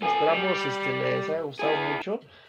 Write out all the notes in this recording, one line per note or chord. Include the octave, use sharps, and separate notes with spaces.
A4 G#5
G3
E4 G#4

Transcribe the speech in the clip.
Esperamos este les haya gustado mucho